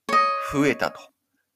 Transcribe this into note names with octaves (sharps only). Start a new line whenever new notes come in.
C#5 D#5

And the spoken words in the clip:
増えたと